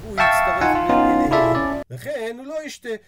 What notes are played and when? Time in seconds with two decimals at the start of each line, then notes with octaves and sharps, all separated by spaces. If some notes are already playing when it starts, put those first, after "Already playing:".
0.18 E5 F5 G5 A5 C#6 E6
0.61 D#4 F4 F#5 G#5
0.75 F4
0.89 B3 C#4 D#4 F4
1.31 E4 F4 G#4 A4 D5 E5
1.55 C#4 D5